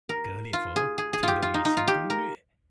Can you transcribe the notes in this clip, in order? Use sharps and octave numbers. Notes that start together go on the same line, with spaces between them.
A#4
F4
G#4
G#4
G#4
F4 G4
F4
D#4
D#4
F4
G4
A#4